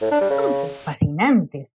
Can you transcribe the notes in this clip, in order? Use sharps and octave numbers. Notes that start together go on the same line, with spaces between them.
A2
D4
G3
C#3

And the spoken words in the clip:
son fascinantes.